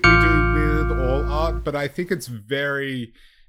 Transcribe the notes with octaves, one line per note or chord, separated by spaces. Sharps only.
A1 F4 D6 F6 G6 C#7